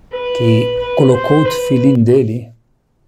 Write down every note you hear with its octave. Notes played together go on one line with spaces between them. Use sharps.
B4
B4
C5
B4